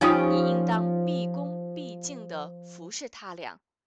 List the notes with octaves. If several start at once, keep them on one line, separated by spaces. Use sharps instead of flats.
F3 C#4 D#4 F4 G4 D#6